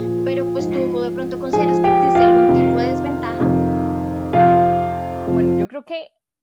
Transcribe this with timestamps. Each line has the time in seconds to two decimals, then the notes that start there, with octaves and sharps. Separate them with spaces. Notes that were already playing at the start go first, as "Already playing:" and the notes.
Already playing: A#2 F3 G#4
0.59 G#2 F3
1.53 G#2 F3 G#4 G#5
1.84 G4 G5
2.15 F4 F5
2.46 F2 C3 D#3
3.40 F2 C3 D#3
4.33 F2 C3 F3 F4 F5
5.27 F2 C3 F3